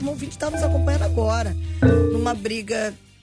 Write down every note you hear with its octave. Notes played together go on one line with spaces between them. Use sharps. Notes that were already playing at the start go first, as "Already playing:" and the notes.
E2 E5
F2 A#2 C4 D4 A4 A#4